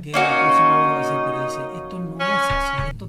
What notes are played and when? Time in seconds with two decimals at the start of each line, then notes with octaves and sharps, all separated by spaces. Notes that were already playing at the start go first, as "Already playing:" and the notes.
0.14 A#3 C#4 D#4 F#4
2.20 C#4